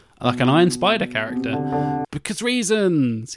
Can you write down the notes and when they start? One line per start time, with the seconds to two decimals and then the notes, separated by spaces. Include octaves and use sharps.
0.22 B2
1.28 B2
1.34 C3
1.53 D3
1.72 D3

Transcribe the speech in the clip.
like an Iron Spider character because reasons.